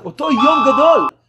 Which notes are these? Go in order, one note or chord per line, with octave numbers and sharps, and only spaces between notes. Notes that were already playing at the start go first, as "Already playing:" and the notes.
C#6
G#5 A5 D6 E6 E7
E6
C6
C6